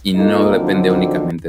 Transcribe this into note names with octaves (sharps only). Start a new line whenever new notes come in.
G#3 A#3 D#4 F4 A4 D#5
D3 D#3 F3 F#3 C4 D4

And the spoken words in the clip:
y no depende únicamente